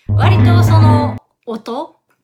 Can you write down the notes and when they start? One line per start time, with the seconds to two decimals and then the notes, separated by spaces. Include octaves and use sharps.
0.09 G#2
0.23 G#2
0.38 G#2 B3
0.53 G#2
0.67 G#2
0.81 G#2 B3